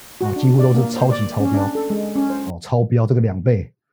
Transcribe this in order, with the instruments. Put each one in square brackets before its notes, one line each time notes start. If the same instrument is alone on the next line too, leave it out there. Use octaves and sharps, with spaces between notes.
[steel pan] F#4
D4
D5
A#3
C5
D5
C#4
D4
A4
G#3
C#4
C5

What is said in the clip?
哦，几乎都是超级超标。哦，超标这个两倍，